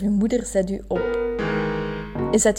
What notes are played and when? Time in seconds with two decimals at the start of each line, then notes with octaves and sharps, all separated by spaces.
0.96 B3 A#4
1.39 D#3 E3 G#3
2.15 F#1 F#4